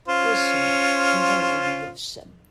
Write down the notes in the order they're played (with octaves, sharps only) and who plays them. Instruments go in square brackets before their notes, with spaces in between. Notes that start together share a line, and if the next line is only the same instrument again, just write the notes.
[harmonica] C#4 F4 C5